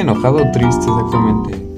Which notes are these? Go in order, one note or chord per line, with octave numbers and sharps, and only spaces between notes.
B3 D4 F4
F#3 E5 F#5
B3 D4 F4 G#5 A#5
A#2 A5 B5
F#3 B3 D#4 A#5 C6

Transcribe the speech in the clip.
enojado o triste exactamente.